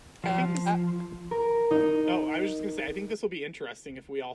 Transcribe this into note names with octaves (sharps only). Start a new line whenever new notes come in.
F3
A#4
D#4